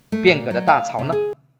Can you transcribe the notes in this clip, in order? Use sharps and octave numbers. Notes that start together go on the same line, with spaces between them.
A3
A#2
F#3
F5
C3
G#4